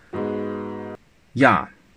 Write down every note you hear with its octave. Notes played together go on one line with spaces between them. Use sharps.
G#2 G#3 B3 F#4